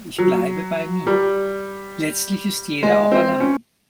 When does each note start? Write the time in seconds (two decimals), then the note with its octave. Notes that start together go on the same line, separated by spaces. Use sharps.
0.18 F#3
1.07 G3
2.83 G#3
3.12 C4
3.40 C#4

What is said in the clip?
ich bleibe bei mir. Letztlich ist jeder auch allein.